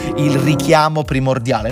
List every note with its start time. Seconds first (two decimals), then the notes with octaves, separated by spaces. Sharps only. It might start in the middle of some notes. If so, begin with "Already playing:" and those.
Already playing: F2 G#2
0.09 F3
0.27 F1
0.43 C#3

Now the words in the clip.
il richiamo primordiale.